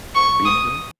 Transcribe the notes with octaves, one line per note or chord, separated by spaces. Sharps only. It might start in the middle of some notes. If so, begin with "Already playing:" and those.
C#6
D#6